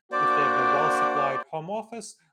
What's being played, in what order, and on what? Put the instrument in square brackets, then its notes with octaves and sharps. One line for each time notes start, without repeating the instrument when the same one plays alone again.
[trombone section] A#3 D4 F#4 [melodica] C5 D5 [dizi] D6